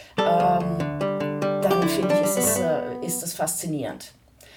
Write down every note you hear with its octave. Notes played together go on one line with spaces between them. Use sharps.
G3 A4
D2
D2
D3
G3
D3
G3
D2
G4
D3 E4
G3
D4
G3
B3
G2 A3
B3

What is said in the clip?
ähm, dann finde ich, ist das, äh, ist das faszinierend.